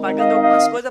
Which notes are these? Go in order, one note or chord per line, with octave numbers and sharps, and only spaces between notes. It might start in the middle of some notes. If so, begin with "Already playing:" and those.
Already playing: D#3 G#3 C4 D#4
D#5 F5
D#5 F5